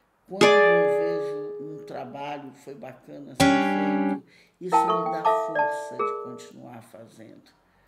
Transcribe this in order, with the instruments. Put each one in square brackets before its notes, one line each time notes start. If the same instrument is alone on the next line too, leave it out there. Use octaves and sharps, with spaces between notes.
[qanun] G#4 D5
[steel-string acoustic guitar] G3 C#4 D4 C#5 G5
[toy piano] E4 A#4 F5 G5 A5
A4 E5 C#6
G5
A4 E5 F5 A5 D6
D5 A5
G#4 A#4